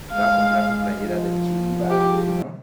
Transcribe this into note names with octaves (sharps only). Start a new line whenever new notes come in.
G#3 F5
F3
G4